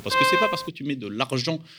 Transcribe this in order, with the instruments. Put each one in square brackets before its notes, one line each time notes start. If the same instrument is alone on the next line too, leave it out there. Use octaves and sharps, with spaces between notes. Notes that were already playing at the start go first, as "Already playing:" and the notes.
[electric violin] C5